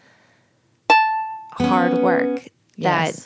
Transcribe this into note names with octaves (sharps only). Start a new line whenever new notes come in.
A5
B3 C#4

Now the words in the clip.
hard work Yes.